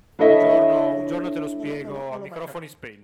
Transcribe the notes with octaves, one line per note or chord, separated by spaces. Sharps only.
D4 E4 A4 C#5 D#5 E5